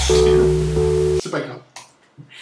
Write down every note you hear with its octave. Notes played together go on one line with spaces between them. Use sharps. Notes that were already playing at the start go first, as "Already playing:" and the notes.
Already playing: C2
D#3 F#4 A4
D#3
D#2 F#4 A4